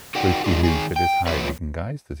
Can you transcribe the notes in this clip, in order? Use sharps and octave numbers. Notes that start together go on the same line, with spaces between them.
D#4 F#4 A#4 D5 F#5 G5
G#3 A#3 D4 F4 G4
D#3 G#4
G5
E2 A#2 F3 F#3 B4 C#5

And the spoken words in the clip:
durch die Hilfe des Heiligen Geistes.